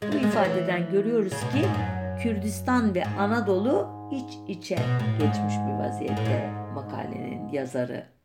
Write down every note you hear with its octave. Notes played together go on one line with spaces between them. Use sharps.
G#3
A3
G#3
F#3
E3
C#3
B2
G#2
G#2
F#2
G#2
B2
A2
G#2
G#2
A2
G#2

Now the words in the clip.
Bu ifadeden görüyoruz ki Kürdistan ve Anadolu iç içe geçmiş bir vaziyette makalenin yazarı